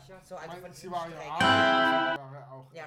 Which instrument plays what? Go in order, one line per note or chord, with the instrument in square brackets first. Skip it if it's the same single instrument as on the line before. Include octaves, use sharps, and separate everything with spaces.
[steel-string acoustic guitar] C4 G#4 [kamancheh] E4 [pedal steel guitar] G5 [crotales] E6 F#6 F#7